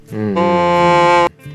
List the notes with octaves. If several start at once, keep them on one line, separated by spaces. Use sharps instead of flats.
F3